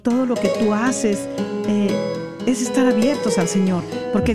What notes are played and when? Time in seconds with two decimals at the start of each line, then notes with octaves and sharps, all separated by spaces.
0.10 E2
0.36 G#3 D#5
0.45 C#5
0.54 D#5
0.62 B2
0.86 C#4
1.12 B2
1.38 G#3
1.64 B2
1.88 E3 C#5
2.15 C#3
2.40 G#3
2.65 B3 B4
2.91 E3
3.02 C#5
3.14 C#3 B4
3.28 A#4
3.41 E3 G#4
3.67 G#2
3.92 B3